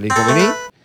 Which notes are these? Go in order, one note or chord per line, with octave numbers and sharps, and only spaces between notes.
C4
A4
A3
B4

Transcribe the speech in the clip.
Le dijo, vení,